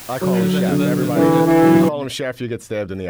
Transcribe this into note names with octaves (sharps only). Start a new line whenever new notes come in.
F#3
D3
D3 E3
E3
F#3